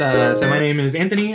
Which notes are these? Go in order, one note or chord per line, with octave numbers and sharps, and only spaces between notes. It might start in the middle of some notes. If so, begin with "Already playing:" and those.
Already playing: A#6
D#4 G#4 C5 D#5
F#3 A6